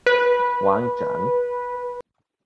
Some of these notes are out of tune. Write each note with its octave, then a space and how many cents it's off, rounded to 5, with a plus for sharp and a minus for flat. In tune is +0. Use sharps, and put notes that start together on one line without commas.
B4 -15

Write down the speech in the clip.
网站，